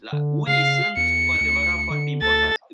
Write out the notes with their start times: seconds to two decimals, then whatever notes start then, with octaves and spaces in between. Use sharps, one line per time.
0.12 D3
0.47 C#3 F5 C7
0.97 E2 C#7
1.40 D2
1.90 D3
2.21 D2 A4 A6